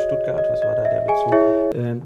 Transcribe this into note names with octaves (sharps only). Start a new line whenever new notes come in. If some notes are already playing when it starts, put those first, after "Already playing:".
Already playing: F#4 G#4 C#5 D#5
D#5
D#5
E5
G#4 G#5
E4 G#4 C#5 E5